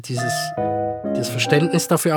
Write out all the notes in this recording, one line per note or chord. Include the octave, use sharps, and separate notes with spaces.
D#3 E5 F5 D#6 A6
D#2 G#2 E4 B4 D#5 F#5
G#3 C#4 F4 D#5
A#2 B3
C#4 B4 G5